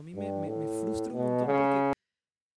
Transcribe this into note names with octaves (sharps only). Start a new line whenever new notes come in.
G2
A2
B2
C#3